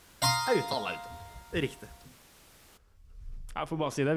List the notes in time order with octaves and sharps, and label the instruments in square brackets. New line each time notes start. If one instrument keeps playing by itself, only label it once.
[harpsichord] F5 A#5 C6 D#6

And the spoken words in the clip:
er ute. alle er ute. Riktig. Jeg får bare si det.